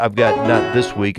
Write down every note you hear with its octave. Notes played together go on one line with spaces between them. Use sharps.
C#5
G#4
C#4
E4
F#4